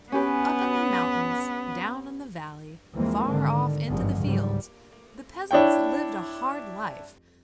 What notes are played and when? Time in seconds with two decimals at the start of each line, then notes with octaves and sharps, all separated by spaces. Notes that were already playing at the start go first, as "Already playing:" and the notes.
0.12 B3 C#4 G4 B4
2.96 D#2 E3 F3 G#3 A#3 C4
3.30 G#1 D3 D#3
3.86 G#1 G2 D3 F3 F#3 G#3
4.22 C#2 G#2 G3
5.51 D4 E4 C#5 G5